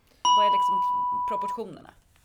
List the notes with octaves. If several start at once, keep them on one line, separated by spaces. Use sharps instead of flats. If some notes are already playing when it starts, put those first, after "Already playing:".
B5